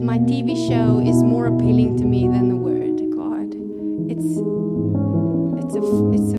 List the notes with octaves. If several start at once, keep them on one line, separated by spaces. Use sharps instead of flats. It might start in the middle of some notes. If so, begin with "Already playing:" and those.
Already playing: B2
A#3
A#3
E4
B2
B2
E4
E4
B2
B2
B2
B2
F#4
F#4
D#4
D#4
D#4
D#4
G#3
G#3
D#4
E3
D#4
G#3
E3
G#2
C#4
E3
C#4
C#4
G#3
G#2
G#2